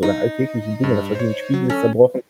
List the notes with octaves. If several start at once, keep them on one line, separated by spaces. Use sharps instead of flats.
D#4
G2
C5 C#5
F#3
C#4 A4